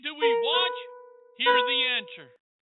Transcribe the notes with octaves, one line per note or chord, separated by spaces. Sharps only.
A#4
B4
B4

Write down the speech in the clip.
do we watch? Here's the answer.